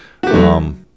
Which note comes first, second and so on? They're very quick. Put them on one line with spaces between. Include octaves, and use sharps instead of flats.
F#4 G4 A3 F#3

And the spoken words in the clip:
um,